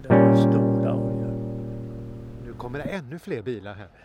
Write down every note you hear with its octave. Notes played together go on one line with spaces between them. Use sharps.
A#2 G3 C#4